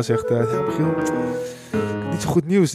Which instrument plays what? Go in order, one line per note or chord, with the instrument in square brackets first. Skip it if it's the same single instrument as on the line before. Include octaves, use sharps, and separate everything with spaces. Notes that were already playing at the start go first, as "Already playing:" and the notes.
Already playing: [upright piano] A3
[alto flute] A4
B4
[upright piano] G#3 [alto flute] A4
[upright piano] F#3
E3
[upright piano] D#3 [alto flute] B4
[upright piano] D#3
B2
[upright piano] G#2 [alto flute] A4
[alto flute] D#4
C#4